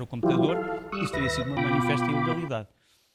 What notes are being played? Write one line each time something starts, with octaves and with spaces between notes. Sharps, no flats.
E3 F#3 E4 F4 G4
A4 F5
G3 C#6 D#6 E6 F#6
D#2 B4 E5 A#6
B2 F4 G5 B5 D6